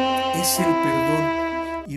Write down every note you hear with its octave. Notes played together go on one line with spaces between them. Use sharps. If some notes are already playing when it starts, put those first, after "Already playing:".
Already playing: C4
E4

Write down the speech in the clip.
es el perdón. Y